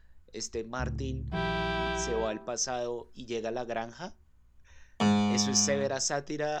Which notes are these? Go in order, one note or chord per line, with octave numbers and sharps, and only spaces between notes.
C#2 A2
A#1 E3 F#3 E4 G4
G#2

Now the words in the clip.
este Martin se va al pasado y llega a la granja, eso es severa sátira